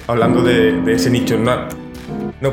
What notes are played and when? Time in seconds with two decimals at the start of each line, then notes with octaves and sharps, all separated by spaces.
0.22 F2 B3 D#4 F#4 D5
1.15 D#3 F#3 B3
2.08 D3 G#3 B3 F4 A#4